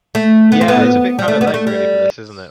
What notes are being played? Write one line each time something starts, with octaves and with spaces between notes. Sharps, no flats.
A3
B3
C4
B3
G3
A3
B3
G3
A3
G3